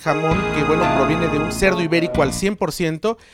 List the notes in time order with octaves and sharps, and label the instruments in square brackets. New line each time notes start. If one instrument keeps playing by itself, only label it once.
[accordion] D#3 G#4 D#6
[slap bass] A1 E2
[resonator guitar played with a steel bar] C3 F4 A5
[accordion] C#3 A3
D#2 B2
[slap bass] A#1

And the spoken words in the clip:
jamón que, bueno, proviene de un cerdo ibérico al 100%